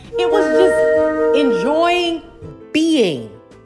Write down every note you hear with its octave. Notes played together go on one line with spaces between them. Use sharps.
A#4
D#4 D#5
A#4
A#4
D#4
A#4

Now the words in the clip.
It was just enjoying being.